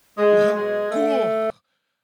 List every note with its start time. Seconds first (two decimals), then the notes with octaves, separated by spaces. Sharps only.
0.17 G#3
0.54 B2 F#3 G#3
0.90 A3